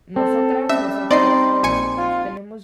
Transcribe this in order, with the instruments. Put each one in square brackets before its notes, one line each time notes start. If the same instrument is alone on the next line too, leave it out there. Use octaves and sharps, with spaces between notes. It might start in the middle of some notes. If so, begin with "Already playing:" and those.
[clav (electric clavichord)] C4 [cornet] A4
[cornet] G3 [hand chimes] C#4 [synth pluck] E5
[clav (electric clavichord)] C4 D#4 [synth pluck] D5 D#5 C7 [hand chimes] C6
[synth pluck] A#1 G#5 C#7
[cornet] F4